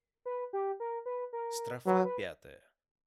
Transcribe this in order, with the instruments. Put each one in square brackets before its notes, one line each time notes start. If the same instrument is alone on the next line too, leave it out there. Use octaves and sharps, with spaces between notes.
[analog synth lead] B4
G4
A#4
B4
A#4
[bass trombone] F#3 [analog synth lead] B4
[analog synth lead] B4